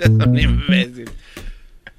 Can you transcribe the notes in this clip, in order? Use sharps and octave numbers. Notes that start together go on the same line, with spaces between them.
A2
B2
A#1
F#3